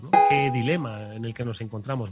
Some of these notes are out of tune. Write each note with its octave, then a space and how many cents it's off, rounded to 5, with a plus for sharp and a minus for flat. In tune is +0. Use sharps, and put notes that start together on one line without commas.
G#4 +0 B4 +0 G5 +35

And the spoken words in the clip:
¿no? Qué dilema en el que nos encontramos.